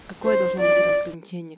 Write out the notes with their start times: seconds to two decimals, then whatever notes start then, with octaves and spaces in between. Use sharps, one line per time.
0.25 C5
0.60 D5